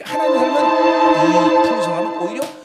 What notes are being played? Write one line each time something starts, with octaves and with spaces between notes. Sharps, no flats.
D#4 E4 C5 A5